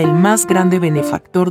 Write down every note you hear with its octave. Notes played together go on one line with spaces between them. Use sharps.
F4
F4
D4